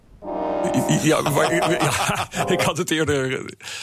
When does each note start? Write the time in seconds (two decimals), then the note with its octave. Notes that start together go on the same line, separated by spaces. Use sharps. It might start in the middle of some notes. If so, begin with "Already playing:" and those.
0.24 F#2 A#2 F3 G3 D4 D#4
1.26 G2 B2 A#3 D#5
2.34 C#3 G3 B3 C5